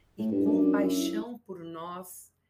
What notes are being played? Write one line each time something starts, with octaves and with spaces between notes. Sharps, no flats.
A2
G2
F#2 D4
E4